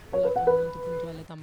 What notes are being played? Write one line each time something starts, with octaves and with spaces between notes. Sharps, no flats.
C#5
B4
F#5
B4